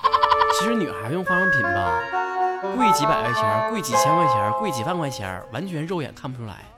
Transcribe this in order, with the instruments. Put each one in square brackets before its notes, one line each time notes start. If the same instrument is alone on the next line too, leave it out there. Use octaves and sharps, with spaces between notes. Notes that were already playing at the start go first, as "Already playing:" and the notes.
[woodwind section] A4 D5
[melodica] C#5
F4
A#4
A#5
F#4
F#4
G3
A4
A3
D5
A3
[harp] C5 E5 G#5 C6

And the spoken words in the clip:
其实女孩用化妆品吧，贵几百块钱，贵几千块钱，贵几万块钱，完全肉眼看不出来。